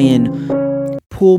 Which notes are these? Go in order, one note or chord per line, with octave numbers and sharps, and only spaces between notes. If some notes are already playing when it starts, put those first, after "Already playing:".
Already playing: C#2 C#3 E3 C4 C5
C#4 C#5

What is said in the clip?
and pull